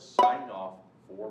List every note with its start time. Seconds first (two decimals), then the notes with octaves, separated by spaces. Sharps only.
0.19 F#5 B5